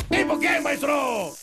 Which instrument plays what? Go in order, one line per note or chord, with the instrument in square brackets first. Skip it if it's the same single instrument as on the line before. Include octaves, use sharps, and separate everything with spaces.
[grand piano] D4 E4